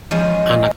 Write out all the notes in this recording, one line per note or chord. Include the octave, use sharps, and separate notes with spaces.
F3 G#3 C#4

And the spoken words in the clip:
Anak